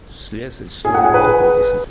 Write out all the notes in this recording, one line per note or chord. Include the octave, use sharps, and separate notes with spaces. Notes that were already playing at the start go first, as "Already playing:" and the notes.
G#4
F#5
G#4
B4